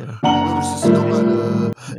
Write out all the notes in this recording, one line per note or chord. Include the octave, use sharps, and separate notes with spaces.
F#1 D4 F#5 A#5 F#7
A2 D#3 F3 G3 E5